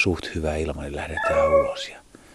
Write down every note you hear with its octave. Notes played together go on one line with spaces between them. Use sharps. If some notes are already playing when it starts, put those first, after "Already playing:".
A5
E5
C#5